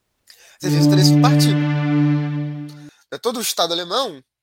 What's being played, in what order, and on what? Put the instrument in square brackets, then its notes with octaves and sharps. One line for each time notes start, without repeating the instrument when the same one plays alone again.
[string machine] D3 D4